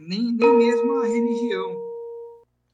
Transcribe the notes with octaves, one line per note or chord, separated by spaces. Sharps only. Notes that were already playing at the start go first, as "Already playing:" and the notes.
A#4 A#5